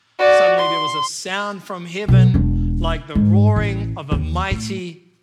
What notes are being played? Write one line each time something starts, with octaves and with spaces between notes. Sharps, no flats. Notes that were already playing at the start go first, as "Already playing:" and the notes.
F#4 D5
C6
B2 F#3
E1 D4
G#2
A1
D#2
A2